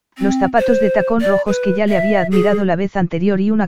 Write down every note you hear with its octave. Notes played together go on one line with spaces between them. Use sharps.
C4
C5
D5
B4
E5
G#4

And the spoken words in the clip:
los zapatos de tacón rojos que ya le había admirado la vez anterior y una